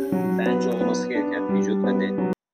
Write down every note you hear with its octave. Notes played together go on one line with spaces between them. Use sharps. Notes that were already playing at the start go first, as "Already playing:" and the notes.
Already playing: C#4
F#3
B3
B3
D4
G3
B3
F#3